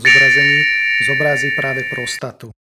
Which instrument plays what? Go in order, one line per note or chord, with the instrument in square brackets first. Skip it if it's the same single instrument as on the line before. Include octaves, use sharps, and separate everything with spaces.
[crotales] A6 A#6 C#7 D7 F7